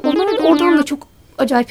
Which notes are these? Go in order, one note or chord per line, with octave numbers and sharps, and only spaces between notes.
C4
G#4
A4
D#4
D4